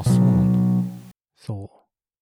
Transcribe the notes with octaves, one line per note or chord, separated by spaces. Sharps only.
B2 F#3